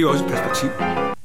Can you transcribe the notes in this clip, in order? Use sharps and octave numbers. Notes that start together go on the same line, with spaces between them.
F3 F#3 C#4 A#4
G1 G2 E5 A6
C5 D#6
F2 G#3 F5 G5
C#3 B4 F5 D6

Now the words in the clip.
jo også et perspektiv.